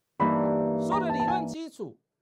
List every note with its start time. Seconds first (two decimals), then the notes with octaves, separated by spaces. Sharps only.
0.19 G2 E3 G3 A#3 D#4 B5
0.92 A#5
1.10 A5
1.20 A5
1.28 G#5